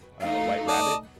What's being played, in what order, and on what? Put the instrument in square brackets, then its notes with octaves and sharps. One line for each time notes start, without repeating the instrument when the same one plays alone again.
[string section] A3 D#4 [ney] F5
[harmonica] D5 D#5 [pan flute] A5